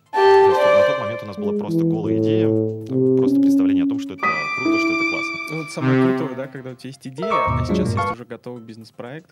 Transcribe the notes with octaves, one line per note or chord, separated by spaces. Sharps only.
G4 A5
C5 D5
G#3
E3
A2
C3
C#4
D6 D#6 B6 D#7
E4
C3
A#4 E5
C5 D#5 A#5 C#6 D6 E6
D#2 G#2 B2
F#3 G#3 D4 F4
G2 A#2 A#3
B4 F5 A5 C#6